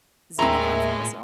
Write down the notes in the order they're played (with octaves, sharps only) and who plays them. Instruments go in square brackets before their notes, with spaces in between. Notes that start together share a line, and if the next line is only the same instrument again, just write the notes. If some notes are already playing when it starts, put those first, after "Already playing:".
[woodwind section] D#2 A#4 E5 [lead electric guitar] A2 [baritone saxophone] G#3 [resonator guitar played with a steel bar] C4 A#5